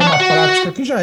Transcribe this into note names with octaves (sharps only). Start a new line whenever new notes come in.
D4
C#5
F#5
F#4